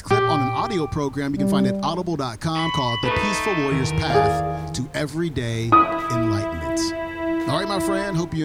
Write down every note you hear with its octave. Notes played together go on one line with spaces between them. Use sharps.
A#2 G4
G3
B5 C#6 B6
A3 D#4 B4
E2 D#3 A4 A#4
G#4 D5 F5
E4 D#6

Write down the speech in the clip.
clip on an audio program you can find at audible.com called The Peaceful Warrior's Path to Everyday Enlightenment. All right, my friend, hope you